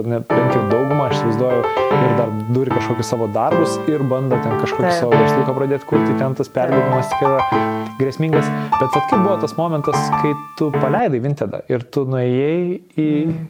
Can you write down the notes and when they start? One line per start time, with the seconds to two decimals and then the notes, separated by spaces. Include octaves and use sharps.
0.30 C3 E3 G3 A4 D5
0.50 G4 C5
0.70 A4 D5
0.90 A4 D5
1.10 D3 G3
1.50 G4 C5
1.64 A4
1.77 G4 C5
1.91 D3 G3 A4
2.70 A2 A3 A4
3.50 A2 G3 G4 C5
4.31 D3 A3 A4
4.51 G4
4.72 A4
5.11 D3 A3 A4 D5
5.92 A2 E3 A3
6.71 D3 G3 C5 E5
6.92 E5 A5
7.11 G5 C6
7.25 A5 D6
7.39 G5 C6
7.52 A2 A3 G5 C6
8.33 D3 A3
8.72 A5 D6
8.93 G5 C6
9.12 A2 A3 A5 D6
9.84 D6
9.92 D3 A3 G5 C6
10.12 A5 D6
10.74 D3 A3